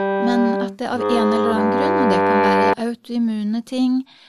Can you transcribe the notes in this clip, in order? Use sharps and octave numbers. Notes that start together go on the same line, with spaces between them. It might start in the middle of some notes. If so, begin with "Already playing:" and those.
Already playing: G3
G#2
G2